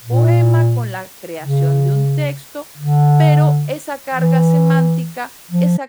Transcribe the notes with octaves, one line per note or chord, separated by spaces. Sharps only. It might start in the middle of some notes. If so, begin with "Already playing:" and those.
A#2
C#3
D3
E3
F3